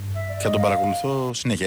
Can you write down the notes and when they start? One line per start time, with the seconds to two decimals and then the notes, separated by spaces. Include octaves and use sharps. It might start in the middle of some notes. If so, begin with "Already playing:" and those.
Already playing: G2
0.15 E5
0.29 D5
0.44 D#5
0.58 A2 F5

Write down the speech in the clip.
και θα τον παρακολουθώ συνέχεια.